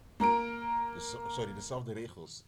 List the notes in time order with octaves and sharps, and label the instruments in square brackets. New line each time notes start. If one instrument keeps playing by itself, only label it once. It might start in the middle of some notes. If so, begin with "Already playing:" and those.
[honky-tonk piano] A#3 A#4 A#5 D7